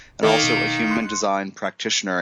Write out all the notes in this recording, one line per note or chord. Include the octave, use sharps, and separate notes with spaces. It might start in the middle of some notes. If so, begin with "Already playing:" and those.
D#3 A#3 A4 D6
B2
C6 F#6 C#7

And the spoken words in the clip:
and also a human design practitioner.